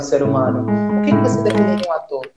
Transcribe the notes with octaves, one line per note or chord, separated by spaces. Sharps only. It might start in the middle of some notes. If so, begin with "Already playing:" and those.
A2
A2
G#3
G#3
A2
A2
G#3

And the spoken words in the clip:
ser humano, o que, que você definiria um ator?